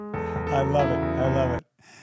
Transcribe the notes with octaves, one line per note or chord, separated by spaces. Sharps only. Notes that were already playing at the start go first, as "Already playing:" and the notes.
Already playing: G#3
E2 A4
E2
A4
F#3
C#3 E4
E2
E2